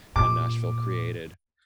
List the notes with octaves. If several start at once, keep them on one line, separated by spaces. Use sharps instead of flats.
A#2 D6